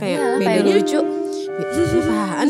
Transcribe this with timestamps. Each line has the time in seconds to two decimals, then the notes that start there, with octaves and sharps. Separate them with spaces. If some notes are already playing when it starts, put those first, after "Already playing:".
0.16 G4 A#4
0.51 D#4 F4
1.49 D5 F#5